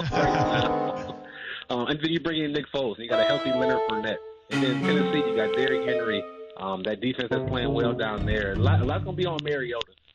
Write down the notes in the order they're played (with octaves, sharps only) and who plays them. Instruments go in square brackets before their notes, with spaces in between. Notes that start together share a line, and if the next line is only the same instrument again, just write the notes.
[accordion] D3 D#3 G#3 B3 C4
[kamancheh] E4 E5
A4
[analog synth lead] C#3 [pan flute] C#4
[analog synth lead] F#3 [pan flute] A4
[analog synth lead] C4
D#5
[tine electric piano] C3
G#1
C#3
B2
[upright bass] G#1 C#3
C3
G2 E3
D3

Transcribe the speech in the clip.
right now. um, and then you bring in Nick Foles, and you got a healthy Leonard Fournette, and then Tennessee you got Derrick Henry. Um, that defense that's playing well down there. A lot, a lot's going to be on Mariota,